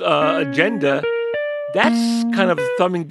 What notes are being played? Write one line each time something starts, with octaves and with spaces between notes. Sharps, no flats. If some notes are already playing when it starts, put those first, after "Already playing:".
C#4
A#4
D5
A#3
B4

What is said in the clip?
uh, agenda, that's kind of thumbing